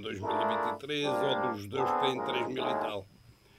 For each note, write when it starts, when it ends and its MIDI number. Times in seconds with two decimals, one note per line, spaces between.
0.23 0.73 57
0.23 0.73 62
0.23 0.73 64
0.23 0.73 65
0.23 0.73 68
0.23 0.73 70
1.04 1.50 55
1.04 1.50 58
1.04 1.50 60
1.04 1.50 62
1.76 2.08 59
1.76 2.08 60
1.76 2.08 62
1.76 2.08 68
1.76 2.08 69
2.15 2.45 34
2.15 2.45 39
2.15 2.45 46
2.15 2.45 56
2.15 2.45 70
2.58 2.87 39
2.58 2.87 45
2.58 2.87 56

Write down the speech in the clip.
2023 ou dos judeus que têm 3000 e tal.